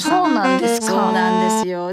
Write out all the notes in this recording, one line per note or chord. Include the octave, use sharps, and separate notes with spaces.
D#4
D#4
C4
A#3
A3